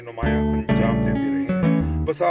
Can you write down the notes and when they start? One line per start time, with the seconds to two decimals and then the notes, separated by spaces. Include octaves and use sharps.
0.23 D2 A3
0.69 A#1 C#3 G3 A3
1.15 C#4
1.49 F#3
1.63 E3 A3 A#3 C#4
1.80 D#2